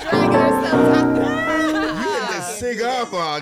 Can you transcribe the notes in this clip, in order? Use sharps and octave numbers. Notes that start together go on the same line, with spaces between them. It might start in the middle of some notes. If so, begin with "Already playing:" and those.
F2 A#2 D3 G3
C4 A4 C#5 A5
F#2 B2 F#3 D#4 A#4
D#4